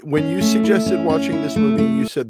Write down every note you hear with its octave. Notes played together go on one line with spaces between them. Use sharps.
C#4
A3
E4
C#4
C#4
E4
A3
A3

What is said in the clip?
when you suggested watching this movie and you said